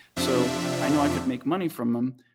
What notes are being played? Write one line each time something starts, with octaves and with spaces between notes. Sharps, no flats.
F2 C3 F3 D4 E5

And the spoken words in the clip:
So I know I could make money from them,